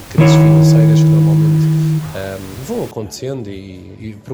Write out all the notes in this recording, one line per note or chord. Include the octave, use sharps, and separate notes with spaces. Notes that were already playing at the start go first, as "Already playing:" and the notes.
D#3 E4 C#5